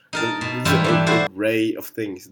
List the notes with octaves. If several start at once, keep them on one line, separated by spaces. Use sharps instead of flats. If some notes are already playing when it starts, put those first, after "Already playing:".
D#4 A#4 A5
B2
G#2 E3 G3 A3 E4 F4
E3 G3 D4
E4 F#4 C5 D5